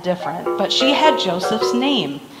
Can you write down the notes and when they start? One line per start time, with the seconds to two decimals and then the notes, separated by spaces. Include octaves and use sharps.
0.20 D#5 G5 G#5
0.46 F4 G#4 B4 G5
0.80 A#4 C5 E5 F5 G5
1.04 F#4 A#4 C#5
1.42 G#4 B4 C#5 D5 F#5 G5
1.61 F#4 A#4 B4 B5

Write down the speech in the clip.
different. But she had Joseph's name